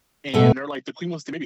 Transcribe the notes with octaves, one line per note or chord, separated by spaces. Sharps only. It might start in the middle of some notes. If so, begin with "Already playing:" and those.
B2 A3